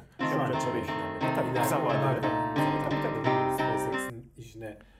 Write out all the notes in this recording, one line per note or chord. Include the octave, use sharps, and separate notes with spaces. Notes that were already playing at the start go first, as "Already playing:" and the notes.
D#3 A3 C4 F4
D#3 A3 C4
D#3 A3 C4
C3 D#3 A3 C4 D#4
C3 D#3 A3 C4 D#4
A#2 A3 D#4
A#2 A3 D#4
D3 G3 C4 D#4
D3 G3 C4 D#4
C3 G3 C4 D#4 G4
C3 G3 C4 D#4 G4
G3 C4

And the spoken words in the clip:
Şu an için Yapacakları iş. beklenmiyor. E Tabii. tabii İleride kısa onlar vadede. da zaten E tabii tabii. dediğim gibi SpaceX'in işine